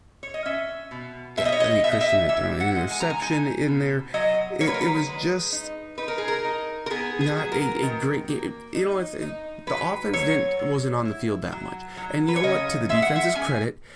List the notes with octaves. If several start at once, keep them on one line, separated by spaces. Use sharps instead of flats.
C#5
D#5
C#4 E5
B2
B2 E5
D#5
C#5
D#5
B2 E5
D#5
E5
E3 E5
F#5
G#3
G#5
A#5
G#5
D#4 G#5
B2
F#3 D#5
A#3 C#5
B4
A#4
B4
G#3
D#4
D#4 B4
A#4
G#4
A#4
D#4
A#4
B3 G#4
G#4
F#3
A#4
D#3
A#3
D#4
D#4
F#3 B4
F#3 C#5
F#3
E4
F#3
F#3
B4
C#5
C#3 D#5
G#3 E5
F#5
E5
C#4 G#5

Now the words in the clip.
yeah, I mean Christion had thrown an interception in there. It it was just not a, a great game. You know, it's the offense didn't wasn't on the field that much. And you know what? To the defense's credit,